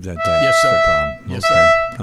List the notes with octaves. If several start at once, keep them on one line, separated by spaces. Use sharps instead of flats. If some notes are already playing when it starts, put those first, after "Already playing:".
E5
E5